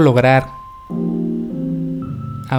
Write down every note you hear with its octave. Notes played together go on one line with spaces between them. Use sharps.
C6
F3 A#3 D#4 G4
E3 F#3 C4
F#2 A2 C#3 E6